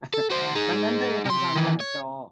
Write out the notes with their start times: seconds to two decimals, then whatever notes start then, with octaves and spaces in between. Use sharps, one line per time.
0.14 A4
0.30 F#4 C5
0.55 D#4 G#4
1.25 C3 C6
1.55 D#3 E3
1.80 C#5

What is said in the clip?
ดังนั้นถ้าจะทำความสะอาดจอ